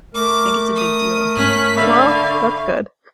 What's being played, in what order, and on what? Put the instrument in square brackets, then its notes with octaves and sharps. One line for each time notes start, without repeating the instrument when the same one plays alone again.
[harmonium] A3 A#4 [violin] D6
[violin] D#6
[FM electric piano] G#2 [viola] C#4 [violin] F#6 B6
[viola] D3 [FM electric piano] E5 B5 C#6 [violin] F5